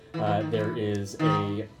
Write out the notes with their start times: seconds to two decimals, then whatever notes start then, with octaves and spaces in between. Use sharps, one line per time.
0.14 E3
0.26 E3
0.41 D#3
0.53 E3
1.19 D#3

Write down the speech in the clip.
Uh, there is a